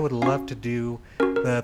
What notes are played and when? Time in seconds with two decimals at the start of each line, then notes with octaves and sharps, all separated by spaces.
0.22 C#4 F#4 F5 G#5
1.20 C#4 F#4 A#4
1.36 A#4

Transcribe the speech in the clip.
would love to do the,